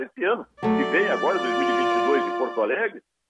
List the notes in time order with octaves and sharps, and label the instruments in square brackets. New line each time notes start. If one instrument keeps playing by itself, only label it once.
[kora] F#3 A3 [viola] D5
[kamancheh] F4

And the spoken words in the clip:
esse ano, que vem agora, 2022, em Porto Alegre,